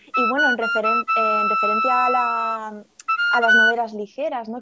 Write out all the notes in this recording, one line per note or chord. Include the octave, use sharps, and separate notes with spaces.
E6
F#6
F6
E6
E6
E6
F6
F6
F#6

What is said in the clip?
Y bueno, en, en referencia a, la, a, las novelas ligeras, ¿no?